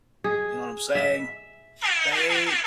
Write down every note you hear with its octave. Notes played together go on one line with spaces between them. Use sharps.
G#4
E5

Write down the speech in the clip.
You know what I'm saying? They,